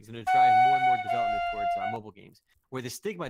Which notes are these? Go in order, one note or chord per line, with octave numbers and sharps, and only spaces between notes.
F#5
F5
F#5